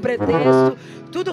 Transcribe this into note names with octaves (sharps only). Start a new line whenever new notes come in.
G#2
F#2
E3
D3
C3